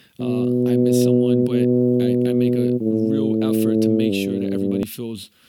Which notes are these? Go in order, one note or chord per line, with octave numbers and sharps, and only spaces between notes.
B2
B2
A2
G2